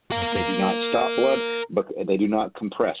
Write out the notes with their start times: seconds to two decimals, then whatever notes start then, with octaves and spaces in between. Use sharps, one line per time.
0.12 A#4 F5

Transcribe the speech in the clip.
That's They it. do not stop blood, but they do not compress.